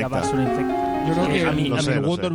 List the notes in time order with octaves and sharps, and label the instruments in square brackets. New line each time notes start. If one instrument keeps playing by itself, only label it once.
[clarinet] C#4 [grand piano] G#4
[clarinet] C4
[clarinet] A#3 [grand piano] F#4
[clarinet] C4
[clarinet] C#4 [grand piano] F4
[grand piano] D#4
C4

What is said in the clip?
era basura infecta. Yo creo que a mí, a mí- sé, el lo Wonder sé.